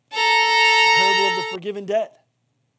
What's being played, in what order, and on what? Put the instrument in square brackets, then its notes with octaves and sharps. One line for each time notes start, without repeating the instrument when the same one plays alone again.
[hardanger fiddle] A4 A#5